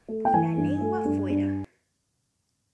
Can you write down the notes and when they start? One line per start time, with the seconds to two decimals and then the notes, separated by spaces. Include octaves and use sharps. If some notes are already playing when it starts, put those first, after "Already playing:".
0.08 A3
0.25 G5
0.33 E3 G#5
0.57 G2
0.81 A3
1.05 G2
1.30 G2